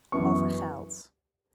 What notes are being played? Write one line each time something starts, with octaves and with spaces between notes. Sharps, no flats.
F#2 E3 B3 C#6